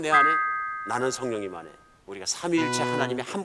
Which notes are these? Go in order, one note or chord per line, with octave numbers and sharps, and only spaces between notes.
D#6 G6 G#6 B6 C7
B2 B4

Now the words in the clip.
내 안에, 나는 성령님 안에. 우리가 삼위일체 하나님의 한